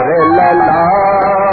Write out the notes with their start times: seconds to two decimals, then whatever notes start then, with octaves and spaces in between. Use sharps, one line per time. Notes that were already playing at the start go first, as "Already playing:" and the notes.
0.19 C#6
0.31 G5
0.42 G#5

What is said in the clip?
रे लला।